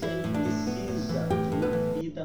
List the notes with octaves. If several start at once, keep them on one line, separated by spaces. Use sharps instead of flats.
E3 E4 E5
A2
D4 D5
A2
B3
A2
E3
A2 G4 G5
A2
B3 B4
E3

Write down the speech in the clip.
que a gente precisa de uma vida